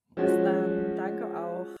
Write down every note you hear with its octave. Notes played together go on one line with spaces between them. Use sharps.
F3 G#3 C#4 F#4